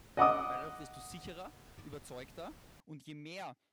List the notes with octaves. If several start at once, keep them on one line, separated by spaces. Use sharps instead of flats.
D#5 F#5 D6 D#6